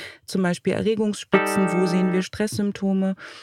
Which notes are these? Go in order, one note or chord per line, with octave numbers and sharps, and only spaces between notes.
G3 D#4 G4 A4